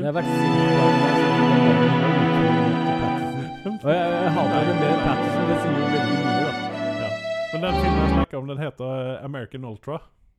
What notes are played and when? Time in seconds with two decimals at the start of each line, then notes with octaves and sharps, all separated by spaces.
0.17 C#3 E3 B3 E4 A5
2.04 G5
3.91 A2 F#3 B3 D4 G5
5.79 F#5
6.72 E5
7.65 D2 C#3 E3 G3 C#4 G4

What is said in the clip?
Jeg har vært sint på henne siden den dagen hun var utro mot Pattison. Og jeg, jeg hater Nei, henne mer enn Pattison. Det sier jo veldig mye, da. Ja. Men den filmen jeg snakker om, den heter eh, American Ultra.